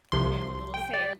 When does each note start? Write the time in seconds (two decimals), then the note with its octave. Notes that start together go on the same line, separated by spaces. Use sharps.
0.12 C2 C3 F3 C6
0.74 G5
0.94 D5